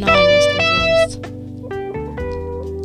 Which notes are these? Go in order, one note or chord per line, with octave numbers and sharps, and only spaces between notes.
E5
D5
E5